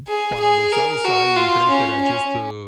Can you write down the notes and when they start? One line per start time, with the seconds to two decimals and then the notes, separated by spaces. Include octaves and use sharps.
0.08 G#4
0.40 G#4
0.72 A#4
1.05 F#4
1.36 F4
1.69 C#4
2.01 C#4